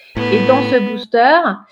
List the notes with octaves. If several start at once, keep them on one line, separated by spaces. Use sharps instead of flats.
A2 B3